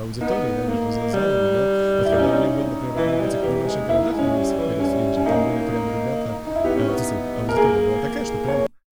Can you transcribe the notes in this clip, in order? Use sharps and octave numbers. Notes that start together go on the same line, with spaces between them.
B3 D#4
A#3
G3
E4
D#4
C#4
D#4
E3 E4
G3
E3 G4
G#3
A#3 E4
G#3
C#4
G3
E3
G3 C#4
C#4
A#3 D#4
D#4
E4
B3 G4
C#4
B3
A#4
A#3 G#4
A#3
C#5